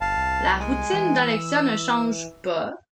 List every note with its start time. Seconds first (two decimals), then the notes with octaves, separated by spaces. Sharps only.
0.01 G1 F5 A5
0.17 C2
0.60 G#3 G#5
0.93 E3
1.21 E6